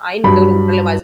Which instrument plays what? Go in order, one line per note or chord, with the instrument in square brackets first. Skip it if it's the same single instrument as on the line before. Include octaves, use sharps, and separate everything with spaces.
[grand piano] G2 F#3 B5